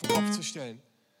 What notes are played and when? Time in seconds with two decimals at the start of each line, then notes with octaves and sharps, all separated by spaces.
0.04 D4
0.09 A#4
0.15 G#3